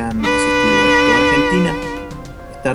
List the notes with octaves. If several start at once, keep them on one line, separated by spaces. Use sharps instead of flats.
D4 B4